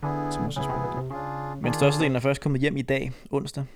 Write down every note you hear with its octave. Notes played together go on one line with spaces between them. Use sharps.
D3 B3 E4 G#4
C#3 B3 E4 G#4
C3
B2
C3
C#3 D4 F4 G#4
D#3 D4 F4 G#4
D3
C3